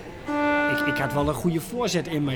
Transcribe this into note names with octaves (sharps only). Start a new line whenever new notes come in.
D4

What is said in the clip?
Ik, ik had wel een goede voorzet in me.